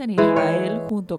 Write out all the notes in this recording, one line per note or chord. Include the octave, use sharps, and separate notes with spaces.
E3 G#3
C#5